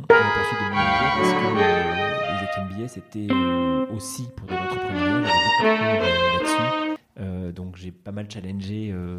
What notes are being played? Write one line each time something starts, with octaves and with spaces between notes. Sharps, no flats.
G#4 A#4 B5
D2 F5 G5 B5 C#6
A2 D3 F#3
G#4 A4 D#5 G5
D#5
F5
C4 C5
F#4
D4
A#5
A3
C5
D#4